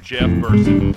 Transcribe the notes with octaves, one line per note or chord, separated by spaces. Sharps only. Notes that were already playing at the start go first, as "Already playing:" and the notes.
F#1 F2 A2
G#2 B2 G#3
G1 A2 G3 D4
E1 G2